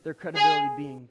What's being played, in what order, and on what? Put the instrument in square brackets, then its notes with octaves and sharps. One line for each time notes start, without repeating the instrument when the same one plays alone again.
[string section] G#4